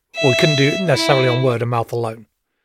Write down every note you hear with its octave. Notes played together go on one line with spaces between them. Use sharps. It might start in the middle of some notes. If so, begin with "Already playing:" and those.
E5
E4